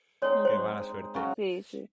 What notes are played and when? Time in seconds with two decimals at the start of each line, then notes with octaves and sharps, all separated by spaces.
0.22 G#3 C4 D#4 C#5
0.45 C5
1.15 C#3 F#3 C#4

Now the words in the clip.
Qué mala suerte. Sí, sí.